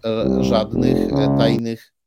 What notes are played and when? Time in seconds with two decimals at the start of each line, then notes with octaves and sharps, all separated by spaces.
0.21 C2
0.71 F1
1.11 C#2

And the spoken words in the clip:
e, żadnych tajnych